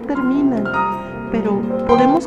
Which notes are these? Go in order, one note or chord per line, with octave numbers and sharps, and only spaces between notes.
F3 C6 F6
C3
C4
F6
G3 A#5 D#6
C3
A#3
G3
A#2
C4
D#3 G5 C6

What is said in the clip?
terminan, pero podemos